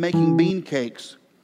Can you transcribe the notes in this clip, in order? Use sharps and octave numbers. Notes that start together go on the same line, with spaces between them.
E3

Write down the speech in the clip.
making bean cakes